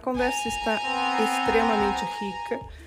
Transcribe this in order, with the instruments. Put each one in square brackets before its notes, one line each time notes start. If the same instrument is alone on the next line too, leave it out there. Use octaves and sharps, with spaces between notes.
[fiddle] G#5 A#5
[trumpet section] B3 C4